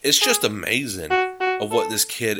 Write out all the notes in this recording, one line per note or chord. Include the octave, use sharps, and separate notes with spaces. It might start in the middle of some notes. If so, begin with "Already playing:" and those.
G#4
F#4
F#4
A4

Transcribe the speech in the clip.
it's just amazing of what this kid